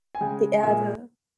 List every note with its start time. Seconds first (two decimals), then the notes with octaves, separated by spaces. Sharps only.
0.15 G#5
0.21 C#3 G#3 G5
0.63 A#2 G#3 E5 G#5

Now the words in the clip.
die Erde